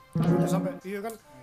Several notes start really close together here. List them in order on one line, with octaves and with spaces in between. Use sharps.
E3 A3 F3 C#4